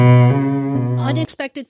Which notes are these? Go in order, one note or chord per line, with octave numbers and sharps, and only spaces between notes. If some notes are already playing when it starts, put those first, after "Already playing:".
Already playing: B2
C#3
B2